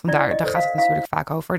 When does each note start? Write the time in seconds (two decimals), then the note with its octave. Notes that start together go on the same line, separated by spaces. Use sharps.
0.08 E4 D5
0.31 D#5
0.43 A4 C5
0.55 F5
0.78 E4 F5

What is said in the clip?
Want daar, daar gaat het natuurlijk vaak over.